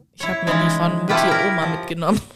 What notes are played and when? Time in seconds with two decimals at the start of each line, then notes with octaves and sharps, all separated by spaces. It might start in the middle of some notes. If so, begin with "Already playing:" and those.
0.20 E4 C#5
0.47 C#3 E3 G#3 D#4
1.09 A3 E4 F4 G4 B4
1.28 E4 A#4
1.62 F3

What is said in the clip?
Ich habe mir die von Mutti und Oma mitgenommen.